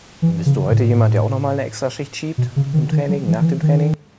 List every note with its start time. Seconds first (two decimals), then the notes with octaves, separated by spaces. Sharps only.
0.22 E3
0.46 C#3
0.71 A2
2.38 B2
2.56 C#3
2.73 D#3
2.91 D#3
3.09 F#3
3.27 E3
3.41 D#3
3.45 E3
3.63 D#3